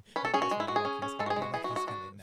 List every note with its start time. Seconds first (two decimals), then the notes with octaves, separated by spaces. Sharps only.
0.16 C#4 B4
0.25 A4
0.34 C#4 G#4
0.42 F#4
0.51 G#3
0.60 E4
0.67 G#3 F#4
0.76 G#4
0.85 C#4
1.02 C#4
1.19 G#3 A4
1.26 F#4
1.30 G#4
1.36 G#3
1.42 F#4
1.54 E3 G#4
1.64 F#4
1.71 G#3
1.76 F#4
1.87 D4 F#4